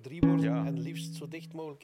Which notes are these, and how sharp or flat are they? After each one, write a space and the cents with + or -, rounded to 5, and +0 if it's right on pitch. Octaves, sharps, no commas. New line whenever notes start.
E3 -35 C#4 +0